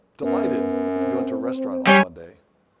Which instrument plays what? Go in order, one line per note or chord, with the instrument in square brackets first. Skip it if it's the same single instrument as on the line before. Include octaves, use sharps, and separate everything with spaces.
[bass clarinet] F#2 [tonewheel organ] B3
[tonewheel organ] C4
[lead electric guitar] G3 [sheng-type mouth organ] C#5 G#5